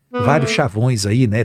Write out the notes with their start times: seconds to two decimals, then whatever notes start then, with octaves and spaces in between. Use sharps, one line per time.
0.13 B3
0.25 A#3
0.37 A3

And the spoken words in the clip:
vários chavões aí, né?